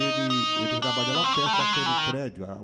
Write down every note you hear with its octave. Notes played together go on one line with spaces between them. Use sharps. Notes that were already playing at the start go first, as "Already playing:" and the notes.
Already playing: D#4
D#4
D4
B3
C4
C#4
A3
G3
G#3
F#3
E3
D#3